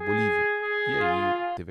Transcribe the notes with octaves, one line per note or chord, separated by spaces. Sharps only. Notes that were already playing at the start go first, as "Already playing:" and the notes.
Already playing: G#4
G#4
F4